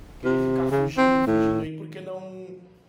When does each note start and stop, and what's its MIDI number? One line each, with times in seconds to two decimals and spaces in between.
0.25 0.70 48
0.71 0.87 49
0.97 1.26 60
1.27 1.60 45